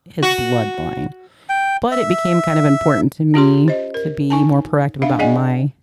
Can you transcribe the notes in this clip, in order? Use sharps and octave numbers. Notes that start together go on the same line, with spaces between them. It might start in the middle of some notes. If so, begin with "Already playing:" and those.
F#4
G5
E5
C#4 F4 G4 C6
C5 D#5
A#4
D#4 G#5 A5
D4 E5 F5
G#4 D5 D#5 F#5 G#5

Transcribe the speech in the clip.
his bloodline, but it became kind of important to me to be more proactive about my